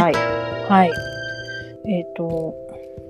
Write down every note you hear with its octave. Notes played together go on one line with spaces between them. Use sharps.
A#2 E4 A#4
G6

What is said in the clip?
はい。はい。えっ、と